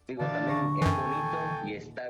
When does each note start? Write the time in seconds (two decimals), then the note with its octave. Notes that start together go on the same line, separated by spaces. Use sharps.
0.19 A#2 D3 E3 D5 F5 A5
0.48 D#1 C#6 A#6
0.82 F#2 E3 A4 G5 G#5 G6